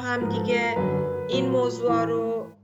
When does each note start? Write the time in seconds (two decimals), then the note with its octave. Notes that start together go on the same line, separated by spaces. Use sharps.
0.16 B4
0.21 G#2 F3 A#4
0.35 A4
0.49 A#4
0.63 A#4
0.76 F#2 D3 F#3 B4
1.32 A#2 F#3
1.87 A2 E3